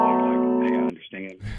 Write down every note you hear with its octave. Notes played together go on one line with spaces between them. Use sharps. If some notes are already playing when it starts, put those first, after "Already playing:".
Already playing: B2 F#3 A3 A4